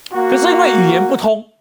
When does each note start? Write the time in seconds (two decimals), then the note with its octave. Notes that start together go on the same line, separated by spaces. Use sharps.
0.13 A#3 F#4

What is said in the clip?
可是因为语言不通